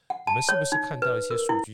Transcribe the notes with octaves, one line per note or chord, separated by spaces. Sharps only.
F#5
A5
C#5
D#4
B4
A#4
E4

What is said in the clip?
你们是不是看到一些数据？